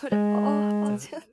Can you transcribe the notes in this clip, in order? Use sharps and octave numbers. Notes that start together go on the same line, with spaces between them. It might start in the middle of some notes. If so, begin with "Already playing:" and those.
G#3